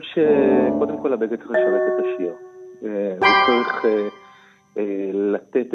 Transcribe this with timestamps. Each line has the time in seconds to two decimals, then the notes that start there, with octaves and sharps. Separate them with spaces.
0.22 D2 G#2 A3 B3 C#4 D4
1.54 F#4 D#5
3.22 G4 G5 B5 C6